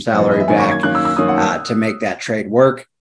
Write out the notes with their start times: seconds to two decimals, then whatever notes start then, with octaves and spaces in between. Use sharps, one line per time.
0.14 F#2 E3 B3
0.31 D#5
0.40 E5
0.48 F#2 D#3 A#3 C#4 G#5
0.60 C#6
0.71 G#6
0.83 F#2 D#3 A#3 C#4 F#6
0.95 E6
1.05 E6
1.16 F#2 D#3 A#3 C#4 D#6
1.28 F#5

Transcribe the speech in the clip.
salary back uh, to make that trade work.